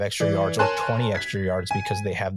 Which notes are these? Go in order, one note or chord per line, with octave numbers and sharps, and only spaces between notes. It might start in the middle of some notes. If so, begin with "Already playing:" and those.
E3 D5
A#4 C#5 G#5 A5 C6 F#6
G#6 B6
G#5